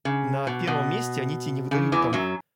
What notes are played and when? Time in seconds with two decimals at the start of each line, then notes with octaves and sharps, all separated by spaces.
0.05 C#3
0.47 B2
0.67 B2
1.71 C#3
1.92 E2 E3
2.13 F#2 F#3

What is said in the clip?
на первом месте, они тебе не выдают там